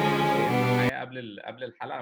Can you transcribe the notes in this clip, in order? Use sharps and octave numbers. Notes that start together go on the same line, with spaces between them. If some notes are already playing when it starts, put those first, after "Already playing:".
Already playing: D3 F3 G#3 C#4
B2 G3 B3 D4